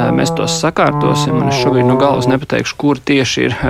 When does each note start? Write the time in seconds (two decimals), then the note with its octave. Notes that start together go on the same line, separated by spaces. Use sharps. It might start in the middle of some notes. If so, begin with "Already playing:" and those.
Already playing: E3
0.81 D3
1.27 D#3
1.43 C#3
1.58 B2
1.74 B2
1.89 C3
2.05 C3
2.21 B2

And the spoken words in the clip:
mēs tos sakārtosim. Es šobrīd no galvas nepateikšu, kur tieši ir